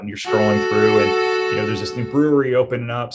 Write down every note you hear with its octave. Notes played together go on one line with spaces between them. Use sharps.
F#4 A4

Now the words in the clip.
And you're scrolling through and, you know, there's this new brewery opening up.